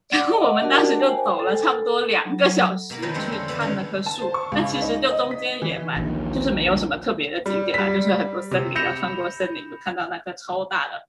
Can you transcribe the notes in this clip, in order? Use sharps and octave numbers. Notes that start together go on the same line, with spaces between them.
D5 F#5 D6
D#5 F#5
D4 F#4 G4 A#4 D5 A5
C5 G5 G#5
A4
F#3
B2 A#3 B3
D#3 F3 F#3 B4
F2 D3 G#3 A3 C5
D3
E3 B3 B4
D3 D#3 G#3 C#4
A5
C5
C#6
C#2
D#4
D#5
B6
E3
A#1 D#2
G3
G3 B6
C3
B5 G6 A#6 C#7 E7 F7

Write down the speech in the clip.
然后我们当时就走了差不多两个小时去看那棵树，但其实就中间也蛮，就是没有什么特别的景点啦，就是很多森林啊，穿过森林就看到那棵超大的